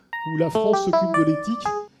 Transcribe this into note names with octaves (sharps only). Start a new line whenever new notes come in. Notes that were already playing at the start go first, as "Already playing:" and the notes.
A#5
A3
G4
E4
D5
G#4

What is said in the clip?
où la France s'occupe de l'éthique